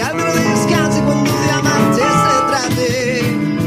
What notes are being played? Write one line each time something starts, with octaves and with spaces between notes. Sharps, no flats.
E3
C#3 G#3
C#3
C#3 F#3 A3
G#4 A4 D5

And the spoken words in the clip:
alma no descanse cuando de amarte se trate.